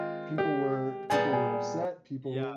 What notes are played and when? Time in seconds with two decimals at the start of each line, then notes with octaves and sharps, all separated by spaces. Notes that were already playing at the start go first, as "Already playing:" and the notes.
Already playing: D#3 G#3 C4 F4
0.38 G4
1.10 A#2 G3 B3 G#4
1.33 G#4